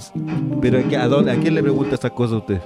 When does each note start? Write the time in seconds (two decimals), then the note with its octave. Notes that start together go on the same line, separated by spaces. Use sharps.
0.15 D#3
0.33 C3
0.50 D4
0.67 G#3
0.85 D#3
1.02 A#4
1.19 G3
1.36 D#3
1.54 G#4
1.71 D4